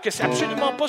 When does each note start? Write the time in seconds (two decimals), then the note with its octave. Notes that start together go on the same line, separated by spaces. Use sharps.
0.21 B2 D3
0.40 A3
0.57 B3